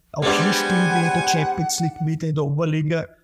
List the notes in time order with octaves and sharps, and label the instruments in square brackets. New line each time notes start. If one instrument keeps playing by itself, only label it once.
[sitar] G3 B3 C4 [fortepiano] G#3 D4 [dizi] F#5 [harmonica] G#5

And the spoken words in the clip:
Auch hier spielen wir in der Champions League mit in der Oberliga.